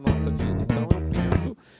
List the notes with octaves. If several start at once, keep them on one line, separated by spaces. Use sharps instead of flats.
D#2 D#3 A3
D1 F#2
A#2 A3
D#2
A#1 F2 A2 F3
E2 D#3 F#3